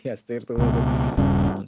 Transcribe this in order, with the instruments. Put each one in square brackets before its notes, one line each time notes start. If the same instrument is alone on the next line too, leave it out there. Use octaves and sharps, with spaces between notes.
[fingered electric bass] C#2 B2
D#1 G2 C#3